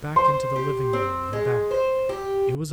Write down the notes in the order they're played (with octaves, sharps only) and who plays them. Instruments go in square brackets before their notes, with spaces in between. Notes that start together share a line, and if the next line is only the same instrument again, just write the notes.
[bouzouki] C5 [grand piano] C6
[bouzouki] G4
C4
G#3
C5
G4